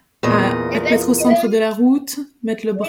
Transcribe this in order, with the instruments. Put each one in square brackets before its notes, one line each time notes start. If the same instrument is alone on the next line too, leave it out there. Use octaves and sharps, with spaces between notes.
[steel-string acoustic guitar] E2 A#2 D#5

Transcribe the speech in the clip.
à, te mettre au centre de la route, mettre le bras.